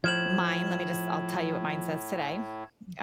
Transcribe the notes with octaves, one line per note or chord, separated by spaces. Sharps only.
A2 F3 G#6 E7 F#7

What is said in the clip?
mine, let me just, I'll tell you what mine says today, mm-hmm.